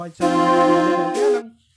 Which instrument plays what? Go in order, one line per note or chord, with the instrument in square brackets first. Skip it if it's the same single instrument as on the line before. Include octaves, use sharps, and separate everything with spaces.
[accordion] C4 F4 [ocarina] D#4
[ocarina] G#4